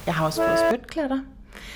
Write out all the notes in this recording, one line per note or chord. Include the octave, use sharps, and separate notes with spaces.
E4 A4 C#5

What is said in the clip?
Jeg har også fået spytklætter.